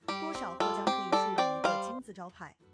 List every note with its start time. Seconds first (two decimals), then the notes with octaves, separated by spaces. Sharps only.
0.08 G3 G4
0.35 C4
0.60 G3 F4 A4
0.87 C4 G4 C5
1.12 G3 A4 D5
1.38 C4 D5 G5
1.64 G3 C5 F5